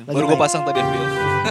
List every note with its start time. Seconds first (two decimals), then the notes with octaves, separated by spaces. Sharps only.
0.21 F4
0.76 E2 A#2 C#3 G4 G5
1.16 G2 D3 B4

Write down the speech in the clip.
Lagi Baru gue pasang tadi FPL.